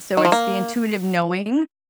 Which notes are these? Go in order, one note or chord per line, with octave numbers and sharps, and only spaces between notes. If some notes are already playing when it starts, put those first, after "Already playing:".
D#3
F3
A#3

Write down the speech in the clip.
So it's the intuitive knowing